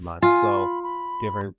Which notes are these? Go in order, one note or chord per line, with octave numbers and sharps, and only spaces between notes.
F4 G#5
C#6
B5
B5